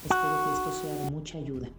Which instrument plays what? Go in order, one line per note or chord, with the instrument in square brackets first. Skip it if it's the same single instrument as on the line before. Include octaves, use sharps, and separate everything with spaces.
[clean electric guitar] F#4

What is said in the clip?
Espero que esto sea de mucha ayuda.